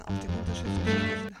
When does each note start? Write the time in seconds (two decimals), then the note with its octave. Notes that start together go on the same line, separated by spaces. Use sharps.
0.09 G2
0.28 F2
0.47 F2
0.66 G2
0.77 F2
0.85 G2 A3